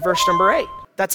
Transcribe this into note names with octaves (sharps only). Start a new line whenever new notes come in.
E5
D5
B5
C6